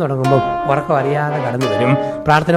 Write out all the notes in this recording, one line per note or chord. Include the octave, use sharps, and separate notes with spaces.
B2 G#3 F4 G4
D4 D#4
B2 D3 D#3
C3 B3 D4
G#3 D4 G#4 D5 D#5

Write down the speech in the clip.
തുടങ്ങുമ്പം ഉറക്കം അറിയാതെ കടന്നു വരും. പ്രാർത്ഥന